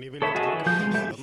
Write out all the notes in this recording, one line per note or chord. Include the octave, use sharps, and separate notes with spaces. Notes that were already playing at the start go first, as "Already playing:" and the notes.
A4 C#5 E5 A5 B5
F#4 G#4 D#5 E5 A5
E3
F3 G6
G#3
G3 A4 E5 G6